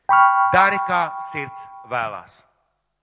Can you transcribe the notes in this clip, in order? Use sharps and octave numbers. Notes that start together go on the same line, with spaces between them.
G5 B5 C#6 F6